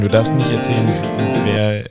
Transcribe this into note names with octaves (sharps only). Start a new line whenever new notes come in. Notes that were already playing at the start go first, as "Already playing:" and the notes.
Already playing: A3 A4
C4 D#4
D#3
A#3 D4 G4
C3
D#3 A#3 F4
F3
A3 D4
C3
F3 A#3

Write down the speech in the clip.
Du darfst nicht erzählen, wer,